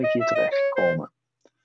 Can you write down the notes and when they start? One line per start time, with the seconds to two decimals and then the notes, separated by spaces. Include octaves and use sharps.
0.04 D#5
0.20 E5
0.35 D#5
0.52 C#5
0.76 C5